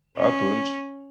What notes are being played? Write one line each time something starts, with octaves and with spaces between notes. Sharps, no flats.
C#4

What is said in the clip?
Atunci,